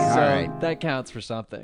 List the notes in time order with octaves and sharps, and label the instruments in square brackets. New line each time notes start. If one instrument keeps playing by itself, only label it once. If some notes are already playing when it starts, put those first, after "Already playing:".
Already playing: [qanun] C3 D#3 G#3 D#4 F4